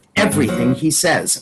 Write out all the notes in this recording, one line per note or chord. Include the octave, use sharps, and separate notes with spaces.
A3 C#4 A4 E5
G#2 C3
D#2 F3 F#3 A#3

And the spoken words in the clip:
everything he says.